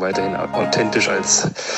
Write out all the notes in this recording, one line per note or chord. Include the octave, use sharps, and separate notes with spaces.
C#2 C#3 G#3 F5 A#5
C#2 C#3 G#3 D#5 G#5
F5
A#4 D#5
C#2 C#3 G#3 A#4
G#4
A#4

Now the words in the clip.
weiterhin authentisch als